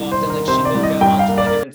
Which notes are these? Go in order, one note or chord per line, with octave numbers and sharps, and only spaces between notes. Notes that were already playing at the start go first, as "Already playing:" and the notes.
Already playing: C2
C5
D#3
A#4
C3 C5
D5
C2
D#5
G2 G5
F5
A#3
D5
A#4